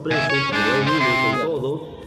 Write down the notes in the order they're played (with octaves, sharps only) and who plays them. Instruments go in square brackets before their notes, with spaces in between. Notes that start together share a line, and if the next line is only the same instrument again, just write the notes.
[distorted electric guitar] B2 E5 [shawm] G#5
[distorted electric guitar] C#4 C#5
[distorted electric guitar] G#3 C5 [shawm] D4
[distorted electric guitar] G3 C6 [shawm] C5
[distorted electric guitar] C3 [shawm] C6
[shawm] G#4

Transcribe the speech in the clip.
presos, porque no es uno, son Claro. todos,